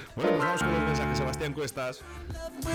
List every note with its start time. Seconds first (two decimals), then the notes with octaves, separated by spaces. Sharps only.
0.23 D4 F4 A#4 B4 C#5 D#5
0.39 A5 C6 E6 F6 G6 B6
0.60 D2 F6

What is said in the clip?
Bueno, pues vamos con los mensajes. Sebastián Cuestas.